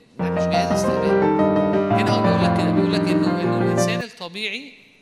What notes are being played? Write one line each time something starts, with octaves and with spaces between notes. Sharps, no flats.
F2 A#4
F2 D#5
F2 F5
C2 D#5
C2 C5
A#4
G3 G4
D#3 A4
G2 D#5
G2 D#5
G3 D#5
A2 F5
A2 D#5
F2 D5
F2 F4
F2 D#4
G3 D4
D#3 D#4
G3 D#4
F3 F4
A#2 F4
F3 G4
F3 D5